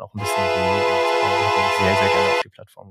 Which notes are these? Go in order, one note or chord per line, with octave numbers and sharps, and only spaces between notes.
F4 G#4 B4 E5 A5